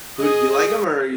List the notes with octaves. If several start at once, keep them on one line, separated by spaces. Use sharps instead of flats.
G#4 D#5